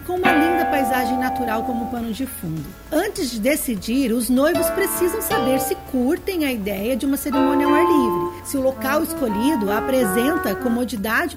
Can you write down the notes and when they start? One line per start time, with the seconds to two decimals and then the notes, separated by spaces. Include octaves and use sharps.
0.25 C4 D4 F4 B4 C#5 D5
4.55 A3 D4 E4 E5
5.30 C3 D4 A#4 G5
7.32 F4 C5 D#5 A5 E6
7.65 D4 F4 A5 C6
8.75 A3
9.08 E4
9.29 C#4 A#5
9.66 G#4
10.00 D#3 F#4
10.58 C4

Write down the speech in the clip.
com uma linda paisagem natural como pano de fundo. Antes de decidir, os noivos precisam saber se curtem a ideia de uma cerimônia ao ar livre, se o local escolhido apresenta comodidade